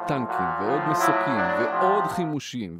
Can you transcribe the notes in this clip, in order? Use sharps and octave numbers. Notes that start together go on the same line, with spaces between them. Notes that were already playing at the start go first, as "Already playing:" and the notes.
Already playing: A2 F3
A#2 F3 F#4
A2 F3
A2 F#3 E4
A2 F#3 D4
C3 F3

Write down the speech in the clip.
טנקים ועוד מסוקים ועוד חימושים